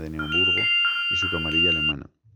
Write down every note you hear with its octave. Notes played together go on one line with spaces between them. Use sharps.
F6
F7
C7
F6
F6
F7